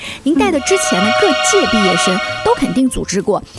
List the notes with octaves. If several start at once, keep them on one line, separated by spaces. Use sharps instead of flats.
D#5 F#5 C#6 F6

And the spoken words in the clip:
您带的之前的各届毕业生都肯定组织过，